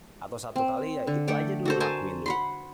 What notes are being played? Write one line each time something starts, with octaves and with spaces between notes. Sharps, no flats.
C4
D3
A3 D5 F#5 G5
F#4 A4 C5
A#4 C5 G#5 A5
F#5 B5 C6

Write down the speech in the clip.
atau satu kali ya itu aja dulu lakuin dulu.